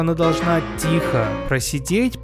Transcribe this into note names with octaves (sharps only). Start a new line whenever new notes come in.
E3 C4 E4 G#4
A2 G#3 F4 D6
G3 A#3 C4 C#4 D#4
A2 F3 A#3 D4
C#4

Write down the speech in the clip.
она должна тихо просидеть,